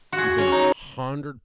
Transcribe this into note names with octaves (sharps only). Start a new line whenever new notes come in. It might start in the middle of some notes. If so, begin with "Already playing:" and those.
F#4
G#4
C#4
D#4